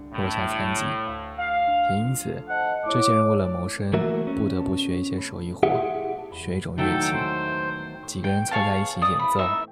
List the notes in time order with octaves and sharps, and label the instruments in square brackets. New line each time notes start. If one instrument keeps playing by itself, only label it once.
[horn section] A2
F5
[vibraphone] C5 D#5 A5 [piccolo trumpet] F#5
[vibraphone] E4 C#5 [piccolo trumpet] D6
[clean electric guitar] E3 A3 A#3 F#4 A#4 E5
C#4
E4 G4 G#4 E5 F#5
[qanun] D#3 F#3 A3 [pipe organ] A4 G5
[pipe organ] C5
[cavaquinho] G5
G#4 C#5 F5 A5
D5 D#6
B5
D#4 E5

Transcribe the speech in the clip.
落下残疾。也因此，这些人为了谋生，不得不学一些手艺活，学一种乐器，几个人凑在一起演奏，